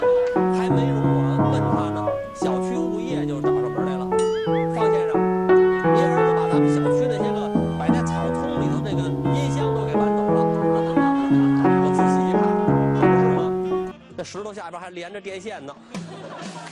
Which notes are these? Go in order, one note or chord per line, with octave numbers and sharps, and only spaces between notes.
B4
F#3
C#2
C#2
G#2
G#2
C#5
F#3
E4
D3
F#4
F#3
A4
E3
A4
F#3
F#4
E3
A4
D3
B4
G#3
E2
E2
B3
D2
C#2
C#2
A4
G#3
E3
E3
C#4
C#3
F#3
F#3
G#3
C#2
F#3
F#3
F#4